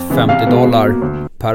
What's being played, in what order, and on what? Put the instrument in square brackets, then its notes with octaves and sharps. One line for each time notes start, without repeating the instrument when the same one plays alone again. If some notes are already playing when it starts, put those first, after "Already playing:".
Already playing: [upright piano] F2
C#3 E3 G#3 B3
C2 F5
B2 G#3 B3
B2
F#3
A#3
D2